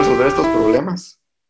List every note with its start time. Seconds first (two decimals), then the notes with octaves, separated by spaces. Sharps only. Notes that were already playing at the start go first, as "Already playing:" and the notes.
Already playing: G4
0.44 E4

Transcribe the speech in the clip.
resolver estos problemas